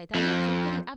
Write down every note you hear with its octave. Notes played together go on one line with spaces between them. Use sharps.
F2